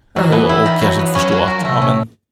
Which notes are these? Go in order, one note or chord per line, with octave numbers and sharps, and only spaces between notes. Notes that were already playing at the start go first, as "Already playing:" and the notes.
E3 F#3
B3
E4
D#3
F#3
B3
F#3 C#4
F#4
A#4
C3 A3
C#4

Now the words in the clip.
Och, och kanske förstå att, ja men,